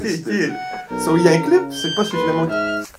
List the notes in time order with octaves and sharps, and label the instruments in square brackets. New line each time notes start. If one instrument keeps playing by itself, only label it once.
[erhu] F#5
[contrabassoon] B1 [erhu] A#4
[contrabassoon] C#3
[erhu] G6
[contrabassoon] D#2 [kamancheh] B4 [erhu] C6
[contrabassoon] G#2 [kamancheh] E5 [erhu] F6